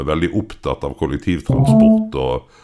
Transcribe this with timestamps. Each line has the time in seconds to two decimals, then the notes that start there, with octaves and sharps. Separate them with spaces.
1.49 C3
1.59 C#3
1.68 A3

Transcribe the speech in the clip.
er veldig opptatt av kollektivtransport og,